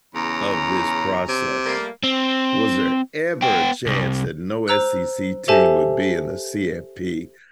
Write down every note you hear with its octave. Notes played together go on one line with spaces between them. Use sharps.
E2 C#3 C#4 A#5
C3
G3 A3 A#3
C4
B3 G5
C2
C5 A#5 E6 F#6
G4 A4 C5 E5 G#5 A5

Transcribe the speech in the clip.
of this process. Was there ever a chance that no SEC team would be in the CFP,